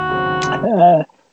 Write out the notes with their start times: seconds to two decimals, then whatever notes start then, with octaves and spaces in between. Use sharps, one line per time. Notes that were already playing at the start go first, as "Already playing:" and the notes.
Already playing: D#2 F#4
0.09 C#3 F#3 C4
0.26 D#2
0.43 C#3 F#3 C4